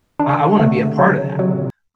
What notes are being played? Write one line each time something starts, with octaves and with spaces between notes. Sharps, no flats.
D#3 D4
D3
D3
C#3 A3
C3
C#3 F#3
C3 F#3
A#2